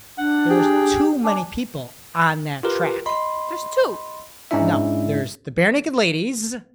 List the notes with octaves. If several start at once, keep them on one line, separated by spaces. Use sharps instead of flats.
D4 F#5
G4 G#4 G5
D4 G#5
F4 G4 A#4 B4
D#5 B5 C6
G#2 G#3 C#4 D4 E4 E5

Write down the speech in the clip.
There's too many people on that track. There's two. No, there's the Barenaked Ladies